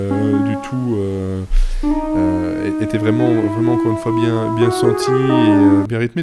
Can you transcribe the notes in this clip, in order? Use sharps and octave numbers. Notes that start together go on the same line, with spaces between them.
C#4
C#4
D4
D#4
D#4
E4
F#4
G#4
G#4
G4
D#4
D4